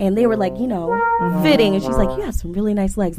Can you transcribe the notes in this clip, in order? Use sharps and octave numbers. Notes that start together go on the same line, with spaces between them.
C3
A#4
D#3
C3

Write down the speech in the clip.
and they were like, you know, mm-hmm. fitting. And she's like, you have some really nice legs.